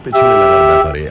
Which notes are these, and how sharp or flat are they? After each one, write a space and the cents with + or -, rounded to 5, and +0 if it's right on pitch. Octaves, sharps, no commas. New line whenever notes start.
G4 +0 E5 +0